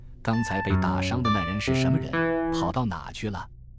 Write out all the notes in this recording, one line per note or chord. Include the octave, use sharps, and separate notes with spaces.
A5
F#2
D5
C3
E3